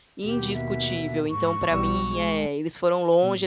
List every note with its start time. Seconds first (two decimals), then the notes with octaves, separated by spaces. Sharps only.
0.23 D#2 B2 G4
0.54 E5
1.29 G#2 C#6
1.69 B1 G3
2.11 G#3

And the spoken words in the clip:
indiscutível. Então, para mim, é, eles foram longe, uhum.